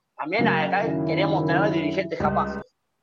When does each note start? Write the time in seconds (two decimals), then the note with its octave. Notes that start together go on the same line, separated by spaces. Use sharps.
0.39 C#3 F#3 A#3
0.82 F#2 D#3 E4
2.20 C#2 G3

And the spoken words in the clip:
también acá queremos tener dirigentes capaces.